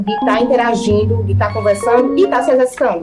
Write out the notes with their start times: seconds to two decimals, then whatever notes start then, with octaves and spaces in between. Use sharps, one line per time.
0.07 G#5
0.22 C4
0.40 A#3
0.90 G2
1.50 C#6
1.83 A#4
1.99 C#4
2.24 F5